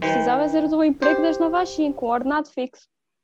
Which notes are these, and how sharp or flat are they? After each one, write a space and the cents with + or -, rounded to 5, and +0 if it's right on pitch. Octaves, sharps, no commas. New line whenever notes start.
D#3 +45 C5 -30
G4 +0 C5 +0